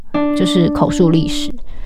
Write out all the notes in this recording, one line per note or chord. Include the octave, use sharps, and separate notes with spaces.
D4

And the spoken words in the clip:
就是口述历史。